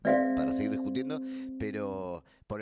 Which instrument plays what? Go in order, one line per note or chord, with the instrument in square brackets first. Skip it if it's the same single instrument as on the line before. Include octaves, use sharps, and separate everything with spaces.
[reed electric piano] G#3 C4 C5 [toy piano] D5 E5 F5